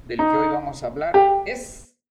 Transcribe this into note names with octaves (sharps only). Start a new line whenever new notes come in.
D#4
G4